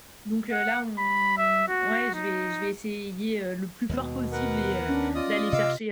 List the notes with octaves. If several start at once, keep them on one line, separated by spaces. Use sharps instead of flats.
F#5
B5
E5
F#4
D#4
D#2 B2 G#3 B3
A#4 B4 F#5
C#4 D4
F4 D5 D#5 D#6
C3 D#5 F5 D6 E6